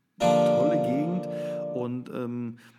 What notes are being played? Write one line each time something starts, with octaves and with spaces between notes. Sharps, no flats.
D3 F3 G3 A#3 D4